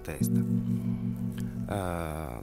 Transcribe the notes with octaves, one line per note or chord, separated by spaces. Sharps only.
A#2 F#3 A#3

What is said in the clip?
Testa. Uh,